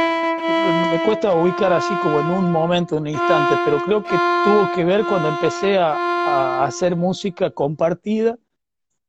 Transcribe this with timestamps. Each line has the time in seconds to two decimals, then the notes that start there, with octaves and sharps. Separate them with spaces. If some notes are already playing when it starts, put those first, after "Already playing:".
Already playing: E4
0.40 E4
1.32 F4
3.16 F4
4.07 F4
4.99 F4
5.91 F4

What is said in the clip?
Me cuesta ubicar así como en un momento, un instante, pero creo que tuvo que ver cuando empecé a, a hacer música compartida